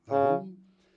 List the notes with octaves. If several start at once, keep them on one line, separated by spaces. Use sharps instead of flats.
C#3